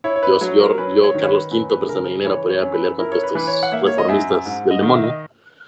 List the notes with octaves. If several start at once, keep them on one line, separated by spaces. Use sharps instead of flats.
E4 C#5
C#5
B4
F#3 C#5
A#4
C#4 B4
C#5
D#3
C#5
B4
F#2 B4
B4
C#3 A#4
E3 C#5
C#5
F#2
B4
E4 A#4
C#5
B4
E3 B4
C#5
F#5
A#3 E5
C#5
D#5
F#2 E5
G#2
D#5
D#3
E5
D#5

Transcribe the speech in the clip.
Yo, yo, yo Carlos V, préstame dinero para ir a pelear contra estos reformistas del demonio.